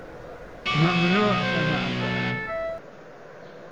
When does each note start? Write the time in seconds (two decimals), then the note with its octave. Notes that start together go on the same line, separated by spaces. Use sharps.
0.66 B1 F#4 D6
1.11 D#5
1.40 C5
2.00 A4
2.48 E5